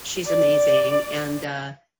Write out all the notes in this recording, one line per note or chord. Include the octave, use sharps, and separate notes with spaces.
D5